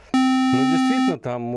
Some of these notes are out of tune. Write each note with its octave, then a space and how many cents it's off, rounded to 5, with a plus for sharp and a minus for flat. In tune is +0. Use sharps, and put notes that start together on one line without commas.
C4 -10